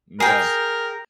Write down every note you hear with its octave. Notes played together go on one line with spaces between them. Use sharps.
G#4 A#4 G5